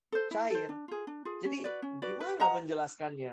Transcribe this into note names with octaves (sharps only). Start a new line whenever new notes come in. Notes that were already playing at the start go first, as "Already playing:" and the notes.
A4 C5
E4
A4 C5
D4
F4 G#4
D4
F4 G#4
C#4
F#4 B4 D5
C#4
F#4 B4 D5
B4
D#5 F#5 A#5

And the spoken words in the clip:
cair. Jadi gimana menjelaskannya?